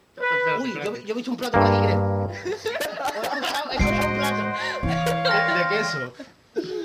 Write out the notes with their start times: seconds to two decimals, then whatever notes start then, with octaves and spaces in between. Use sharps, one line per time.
0.21 B4
1.54 G2 A#3
3.79 A2 G#3 F#4 C5 D#5 C6 C7 D7
4.83 E3 E4 C#5 F5
5.27 D5 G5 C6 F6 A#6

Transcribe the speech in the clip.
Espérate, Uy, yo, espérate. yo he visto un plato por aquí, creo. O he escuchado, he escuchado un plato. De, de queso.